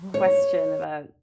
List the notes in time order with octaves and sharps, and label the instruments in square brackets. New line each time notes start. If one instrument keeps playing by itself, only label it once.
[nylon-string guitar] C#5